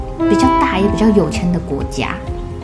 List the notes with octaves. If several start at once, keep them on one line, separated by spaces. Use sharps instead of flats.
E4
A3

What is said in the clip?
比较大也比较有钱的国家。